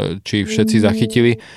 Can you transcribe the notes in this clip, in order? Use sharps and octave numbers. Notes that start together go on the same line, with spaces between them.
A3